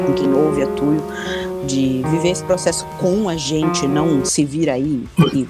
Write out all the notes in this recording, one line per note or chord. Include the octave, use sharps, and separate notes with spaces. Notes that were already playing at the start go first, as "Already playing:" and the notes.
Already playing: F3 F#3
G#3
G#3
F#3
D#3
F3
F#3
G#3